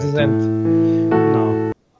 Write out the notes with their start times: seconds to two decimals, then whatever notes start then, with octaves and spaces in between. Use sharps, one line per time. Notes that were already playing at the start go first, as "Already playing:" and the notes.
Already playing: A4
0.18 A2
0.65 E3
1.11 A2 F#4 A4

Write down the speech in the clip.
si tu. sente? No.